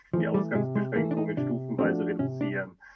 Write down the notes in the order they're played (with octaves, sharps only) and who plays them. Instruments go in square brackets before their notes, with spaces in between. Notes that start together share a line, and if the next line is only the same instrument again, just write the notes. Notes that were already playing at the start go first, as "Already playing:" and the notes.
[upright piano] E3 A3 [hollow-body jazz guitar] F3
[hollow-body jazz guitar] G3
[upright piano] C3 [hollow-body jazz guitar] G#3
[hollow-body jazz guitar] G#3
[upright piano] E3 A3 [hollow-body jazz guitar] A#3
[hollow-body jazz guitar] D4
D#4
[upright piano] C3 [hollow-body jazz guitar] D4
[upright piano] F3 A3 D4 F#4 [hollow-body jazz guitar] C4
[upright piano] C3 [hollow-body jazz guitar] C#4
[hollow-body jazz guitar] D4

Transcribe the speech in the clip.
die Ausgangsbeschränkungen stufenweise reduzieren.